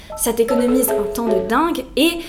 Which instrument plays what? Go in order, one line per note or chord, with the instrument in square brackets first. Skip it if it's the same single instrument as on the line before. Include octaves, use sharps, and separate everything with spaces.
[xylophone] D#5 A5 E6
[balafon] C#5 [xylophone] D#5 A5 E6
[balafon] B4
A4
[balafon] G#4 [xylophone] A4 C#5 E5 A5
[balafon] F#4 [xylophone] A4 C#5 E5 A5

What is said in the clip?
ça t'économise un temps de dingue et